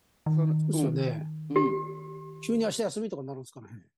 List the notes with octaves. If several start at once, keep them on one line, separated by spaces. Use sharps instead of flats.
D#3
G4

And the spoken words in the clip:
その、そうですよね。うん。うん。急に明日休みとかになるんですかね？